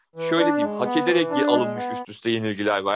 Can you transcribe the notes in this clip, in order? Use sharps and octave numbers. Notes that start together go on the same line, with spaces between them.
E3
D4
G#3
B3
E3
D4
G#3
B3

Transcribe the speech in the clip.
şöyle diyeyim hak ederek alınmış üst üste yenilgiler var.